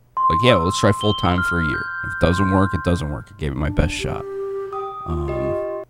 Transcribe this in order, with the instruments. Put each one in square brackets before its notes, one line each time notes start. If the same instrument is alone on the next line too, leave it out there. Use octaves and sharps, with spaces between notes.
[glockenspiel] C6
E6
G7
F6
G6
C6
[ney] D4
G4
[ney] G5 [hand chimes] D#6
[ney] F4
[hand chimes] G4 D#5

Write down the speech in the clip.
Like, yeah, well, let's try full time for a year. If it doesn't work, it doesn't work. I gave it my best shot. Um,